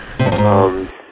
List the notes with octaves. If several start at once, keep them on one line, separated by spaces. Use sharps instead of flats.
C3
G2
F2
G#2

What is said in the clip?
Um,